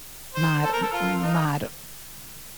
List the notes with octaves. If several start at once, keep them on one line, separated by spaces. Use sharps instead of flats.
C5
A4
A#4
A4
F4
D#4